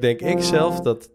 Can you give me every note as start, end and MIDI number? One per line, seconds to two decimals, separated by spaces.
0.22 0.80 36
0.22 0.80 53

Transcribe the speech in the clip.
denk ik zelf dat,